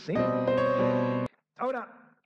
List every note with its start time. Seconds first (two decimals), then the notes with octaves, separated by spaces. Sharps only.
0.15 B2 G3 C4 D#5
0.47 C5
0.58 C#5
0.78 B2 G3 C4